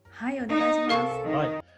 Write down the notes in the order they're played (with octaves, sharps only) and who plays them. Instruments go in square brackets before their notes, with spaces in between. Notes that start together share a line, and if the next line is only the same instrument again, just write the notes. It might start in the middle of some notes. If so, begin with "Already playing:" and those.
[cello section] D#4
[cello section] C3 A4 [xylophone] A#4 F5 C#6
[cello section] D#3 D#4